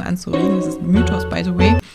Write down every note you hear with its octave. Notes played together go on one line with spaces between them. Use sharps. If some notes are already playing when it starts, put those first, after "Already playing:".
C#4 D#4 F#4 C5 C#5
E2 F3 F#4 A4 C#5 F#6
F2 B3 A4 C#5 A5 E7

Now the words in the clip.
anzuregen. Das ist ein Mythos, by the way.